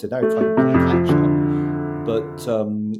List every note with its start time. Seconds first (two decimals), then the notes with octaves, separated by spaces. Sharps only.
0.22 A3
0.41 A3
0.57 C3
0.74 F2
0.92 F3
1.09 D3